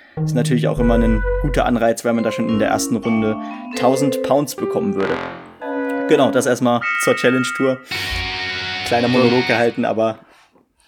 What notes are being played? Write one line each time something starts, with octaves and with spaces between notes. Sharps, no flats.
D#3
F#1 B4
C5 C6
C#4 E4 A#4
A3 D4 E5 F5 G5 C#6
B3 F5
C4 A4 B4 C5
G4
F1
C#4 B4 C#5 D#5 F5 A5 G#6
D#6 F6 A#6 B6 C#7 E7
F#4 A#4